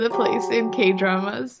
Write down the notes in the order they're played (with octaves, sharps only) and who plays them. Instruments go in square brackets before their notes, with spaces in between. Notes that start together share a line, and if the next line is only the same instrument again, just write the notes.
[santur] F#3 G4 G#4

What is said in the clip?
the place in K dramas